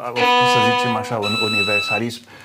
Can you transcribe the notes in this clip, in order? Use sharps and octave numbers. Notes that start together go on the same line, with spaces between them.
B3
E6